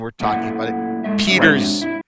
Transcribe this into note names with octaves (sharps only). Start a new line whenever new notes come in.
F#2 A#2 A3 E4 E5 F#5
A2 G#3 A3 E5
G#2 C3 F#3 D4 E5
E4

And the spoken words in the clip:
We're talking about it. Peter's